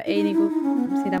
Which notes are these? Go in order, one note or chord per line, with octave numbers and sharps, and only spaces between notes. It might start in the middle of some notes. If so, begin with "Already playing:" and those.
E4
D#4
E4
D#4
C#4
B3
C#4